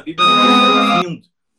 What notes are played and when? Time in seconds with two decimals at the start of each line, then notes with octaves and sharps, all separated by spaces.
0.19 G#3 B3 C4 D#6
0.63 F5 D6 E6